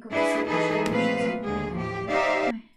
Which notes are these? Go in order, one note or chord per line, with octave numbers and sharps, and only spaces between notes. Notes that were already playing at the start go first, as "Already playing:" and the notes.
D4 E4 G#4 B4
E3 D#4 G#4 A4 B4
A#2 F3 A3 C4 B4 F5
D#2 D3 G#3 G#4
A2 F3 G4
D#4 G4 C5 D5 E5 F5